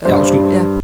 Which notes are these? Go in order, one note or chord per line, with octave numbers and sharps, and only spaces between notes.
G2 C5